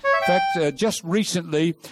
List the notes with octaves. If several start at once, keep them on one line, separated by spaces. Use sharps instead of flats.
C#5
E5
G5